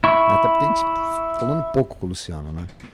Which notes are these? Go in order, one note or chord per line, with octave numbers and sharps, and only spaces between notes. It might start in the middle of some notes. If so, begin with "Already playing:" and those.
E4 C#6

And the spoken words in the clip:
Até porque a gente falando pouco com o Luciano, né?